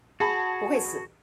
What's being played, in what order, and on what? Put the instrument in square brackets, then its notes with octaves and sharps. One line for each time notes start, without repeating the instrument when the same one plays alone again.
[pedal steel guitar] F#4 [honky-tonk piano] G#4 A5 B5